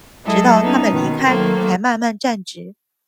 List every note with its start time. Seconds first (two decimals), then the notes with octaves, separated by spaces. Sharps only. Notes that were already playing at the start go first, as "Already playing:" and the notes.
0.25 F#3 G#3 E4 G#4 A4 D#5
0.61 A#3 B3 C#4 D#4
0.91 B2 D#3
1.27 D#3 F#3 A3 A#3 C5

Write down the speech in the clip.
直到他们离开，才慢慢站直，